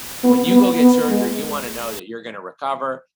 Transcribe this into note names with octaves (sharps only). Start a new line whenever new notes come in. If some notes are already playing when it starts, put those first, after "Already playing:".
B3
B3
B3
G#3